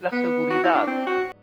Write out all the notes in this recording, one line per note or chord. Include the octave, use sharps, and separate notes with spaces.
B3
F#4
E4
D4
C4
F#4